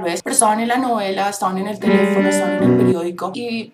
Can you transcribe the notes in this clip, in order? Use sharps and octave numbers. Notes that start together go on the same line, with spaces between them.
G3 G#3
D4
F#2 B2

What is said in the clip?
vez, pero estaban en la novela, estaban en el teléfono, estaban en el periódico y